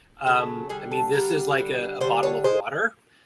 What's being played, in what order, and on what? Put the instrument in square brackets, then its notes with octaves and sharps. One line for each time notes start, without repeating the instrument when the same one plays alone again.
[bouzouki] C#3 F#3 A3
D3 G3 G#4
A4
D3 G3 A#4
D3 G3
D3 G3 C5
C#5
G#3 C5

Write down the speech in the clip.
um i mean this is like a, a bottle of water